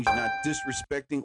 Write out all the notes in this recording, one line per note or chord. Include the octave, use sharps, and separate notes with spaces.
G5